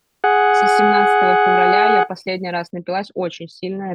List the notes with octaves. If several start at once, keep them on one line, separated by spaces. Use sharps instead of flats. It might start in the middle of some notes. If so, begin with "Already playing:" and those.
G#4 F#5